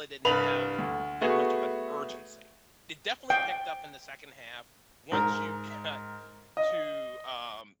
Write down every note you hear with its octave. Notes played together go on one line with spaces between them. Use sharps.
C2 G2 B4 F7 F#7
D2
A3 B3 F#4 G#4
G5
G#2 A#4
D#5